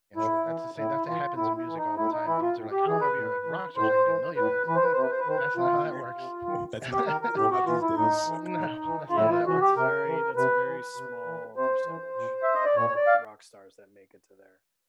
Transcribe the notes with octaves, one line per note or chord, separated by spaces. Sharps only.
A2 E4
E3
A2 E4
E3 F4
A2 E4
E4
E3
D#4
A2 E4
D#4
E3 E4
F4
A2
G4
E3 G#4
B4
A2
E3
A2 C5
E3
A2 B4
E3 B4
C5
B4
C3 C5
B4
C5
B4
D#3 C5
B4
C3 F4
D#3
C3
D#3
C3
G4
D#3 A#4
A#4
A2 G4
F#4
E3 F4
E4
A2 D#4
E3
A2
E3
F4
A2 E4
F4
E3 F#4
G4
C3 A#4
E3
C3 B4
E3
C3
E3
C3 C5
E3
A#2
E5
D#5
D5
A#2 C#5
D5
F5